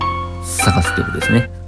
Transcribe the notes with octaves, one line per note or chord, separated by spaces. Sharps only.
C#6
G5 E6
F6 F#6
C5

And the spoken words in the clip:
探すっていうことですね。